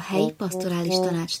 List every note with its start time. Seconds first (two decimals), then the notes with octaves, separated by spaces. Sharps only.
0.15 D#3
0.51 F#3
0.88 F#3